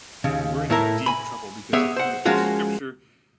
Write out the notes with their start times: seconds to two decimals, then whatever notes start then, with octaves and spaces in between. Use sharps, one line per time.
0.24 D#2 C#3
0.70 A2 E4 A#4
1.06 G#5 B5
1.73 B3 G4 G#4 C#5 E5
1.96 C5 F#5
2.25 F3 G#3 A#3 C#4 F4 F#4